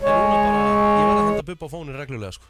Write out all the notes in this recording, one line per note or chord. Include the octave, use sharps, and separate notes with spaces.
G#3 C#5